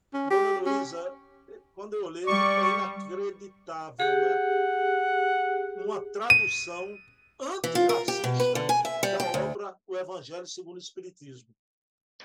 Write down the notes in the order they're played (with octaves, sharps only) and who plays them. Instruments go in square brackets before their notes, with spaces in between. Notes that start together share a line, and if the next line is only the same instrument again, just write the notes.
[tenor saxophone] C#4
G4
C#4
[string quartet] G3 [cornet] D5 [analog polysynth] C#6
[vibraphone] G4 G#4 [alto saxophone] F#5
[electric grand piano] D#7
[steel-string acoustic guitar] E3
F4
A#4
G4
B2
B4
D3
G#5
E5
G3
G5
D2